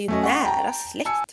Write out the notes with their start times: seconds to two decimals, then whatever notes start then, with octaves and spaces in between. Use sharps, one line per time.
0.08 A3 C#4 D#5
0.23 F#5 C#6
0.45 G5 A5 A#5
1.05 G#5 A5 E6 C#7